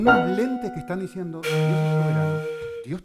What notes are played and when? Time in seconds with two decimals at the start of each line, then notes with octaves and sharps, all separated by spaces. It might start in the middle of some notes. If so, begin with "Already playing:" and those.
0.05 B3 F#5 F6
1.44 D#3 A#4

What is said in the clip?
unos lentes que están diciendo, Dios es soberano, Dios